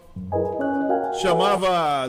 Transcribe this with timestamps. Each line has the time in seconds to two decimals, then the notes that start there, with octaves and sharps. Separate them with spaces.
0.16 F#2
0.32 E4 G#4 A#4 B4 D#5 G#5
0.59 C#4 C#5 D#5 F#6
0.89 F#4 A#4 F5 G5 G#5
1.31 A4 B4 C#5 E5 F#5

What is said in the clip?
chamava.